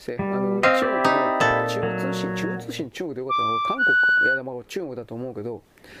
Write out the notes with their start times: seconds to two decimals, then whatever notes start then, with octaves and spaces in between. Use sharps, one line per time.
0.19 G3
0.63 C4 D#5 F5
0.82 E4 G4 D5
1.05 D#4
1.40 A#2 A4
1.83 F#3
3.29 D6
3.78 F#6